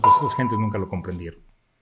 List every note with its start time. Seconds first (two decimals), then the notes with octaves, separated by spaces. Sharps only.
0.04 B5